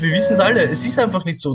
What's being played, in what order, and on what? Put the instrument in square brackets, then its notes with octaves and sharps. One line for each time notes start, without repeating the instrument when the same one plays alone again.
[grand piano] E2 [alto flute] C#5
[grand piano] F#2
G#2
B2
G#2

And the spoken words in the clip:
Wir wissen es alle. Es ist einfach nicht so.